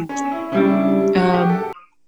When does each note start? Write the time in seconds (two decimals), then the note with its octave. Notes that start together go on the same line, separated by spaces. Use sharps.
0.09 C#4
0.32 E4
0.52 C#3 G3 D4 E4
1.18 F#4
1.34 G4
1.49 A4